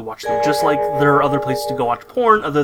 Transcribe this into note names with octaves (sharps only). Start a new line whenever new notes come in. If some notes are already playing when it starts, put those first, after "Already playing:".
G#4 A#4 D5 G#5